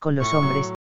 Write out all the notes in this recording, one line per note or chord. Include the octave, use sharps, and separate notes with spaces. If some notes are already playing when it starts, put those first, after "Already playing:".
A2 C#6
F#3